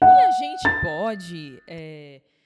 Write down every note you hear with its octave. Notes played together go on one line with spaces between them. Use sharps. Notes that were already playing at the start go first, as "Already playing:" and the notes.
F#5
A6